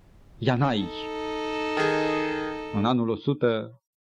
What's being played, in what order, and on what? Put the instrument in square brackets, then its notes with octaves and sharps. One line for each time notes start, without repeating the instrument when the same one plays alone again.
[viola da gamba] D#4 A4
[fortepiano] D#3 G#4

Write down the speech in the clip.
Ianai. În anul 100